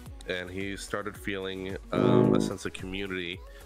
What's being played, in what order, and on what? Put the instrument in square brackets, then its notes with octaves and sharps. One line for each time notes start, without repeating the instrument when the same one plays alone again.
[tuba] G#1 [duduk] B2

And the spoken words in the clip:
and he started feeling um, a sense of community